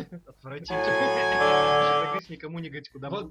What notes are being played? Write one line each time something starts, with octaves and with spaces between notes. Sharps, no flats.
A2 F#3 G#5
D3